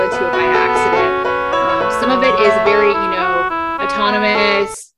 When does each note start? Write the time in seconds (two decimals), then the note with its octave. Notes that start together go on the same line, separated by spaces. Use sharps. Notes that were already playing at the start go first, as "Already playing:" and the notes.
Already playing: A4 B4
0.12 B3 B4
0.33 F#4
0.40 B3
0.47 F#4
0.54 A4
0.68 B3
0.75 A4
0.93 A4
0.96 C#4 F#4
1.25 C#4 B4
1.53 E4 C#5
1.69 C#5
1.81 A3 B4
2.02 C#5
2.09 F#3
2.24 C#5
2.38 A3
2.44 E5
2.66 C#4 A4
2.94 E4
3.17 E4
3.22 F#4
3.50 E4
3.78 C#4
4.07 B3
4.35 C#4 A4